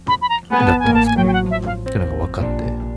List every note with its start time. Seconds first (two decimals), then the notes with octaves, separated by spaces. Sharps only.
0.08 B5
0.22 B5
0.29 A#5
0.51 B3 G#5
0.65 A5
0.79 G#5
0.85 A#3
0.94 A5
1.06 G#5
1.17 F#3 G5
1.27 G5
1.33 F#5
1.51 E5
1.66 F5